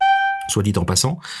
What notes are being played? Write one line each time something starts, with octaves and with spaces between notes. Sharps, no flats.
G5